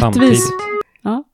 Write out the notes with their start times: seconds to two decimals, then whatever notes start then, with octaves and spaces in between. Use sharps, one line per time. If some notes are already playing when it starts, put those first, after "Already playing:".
0.19 F#4
0.59 G#4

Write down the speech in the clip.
Samtidigt.